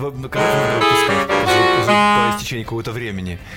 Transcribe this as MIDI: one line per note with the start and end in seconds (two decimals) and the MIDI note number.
0.36 0.78 45
0.36 0.78 54
0.36 0.78 56
0.81 1.08 64
0.81 1.08 68
0.81 1.08 69
1.08 1.21 49
1.08 1.21 55
1.28 1.41 38
1.28 1.41 43
1.28 1.41 49
1.28 1.41 55
1.28 1.41 58
1.28 1.41 74
1.47 1.82 41
1.47 1.82 53
1.47 1.82 55
1.47 1.82 66
1.88 2.36 56